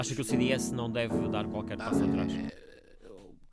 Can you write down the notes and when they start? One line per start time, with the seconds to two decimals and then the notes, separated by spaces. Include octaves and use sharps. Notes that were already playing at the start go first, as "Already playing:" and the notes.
Already playing: A2
0.29 E2 B2 F#3 A3
1.10 E2 B2 F#3 A3
1.90 D2 C#3 F#3 A3 C#4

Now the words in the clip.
Acha que o CDS não deve dar qualquer não, passo atrás? É, eu,